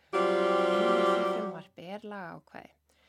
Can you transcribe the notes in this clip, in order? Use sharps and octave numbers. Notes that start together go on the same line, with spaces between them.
F#3 G3 C4 F4 G4